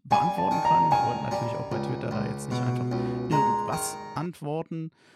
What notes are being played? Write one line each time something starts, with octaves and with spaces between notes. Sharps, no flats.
G3 G#5
A5
D#3
A#5
D#3 G#5
G3
C#2
C#2
B2
C#2
G#3 A#5
D#3